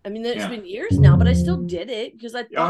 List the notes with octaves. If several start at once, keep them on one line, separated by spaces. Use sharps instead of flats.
F#2
C#3
E2
F3